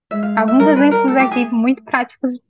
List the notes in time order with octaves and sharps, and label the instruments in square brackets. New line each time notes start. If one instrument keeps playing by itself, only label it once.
[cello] G#3 [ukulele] E5
[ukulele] F5
E5
[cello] G3 [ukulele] A#4
[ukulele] B4
A#4
[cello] A3 [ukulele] A4
[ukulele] G4
G#4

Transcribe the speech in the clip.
alguns exemplos aqui muito práticos,